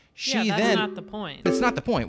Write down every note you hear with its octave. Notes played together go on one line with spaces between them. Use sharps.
G#3 F#4 G4
C4 F4 G4 A4 C#5